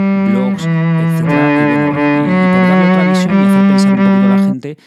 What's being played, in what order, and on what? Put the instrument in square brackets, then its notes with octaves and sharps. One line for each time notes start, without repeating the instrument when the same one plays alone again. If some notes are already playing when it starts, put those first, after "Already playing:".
Already playing: [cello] G3
E3
D3
D3
F#3
G3
G3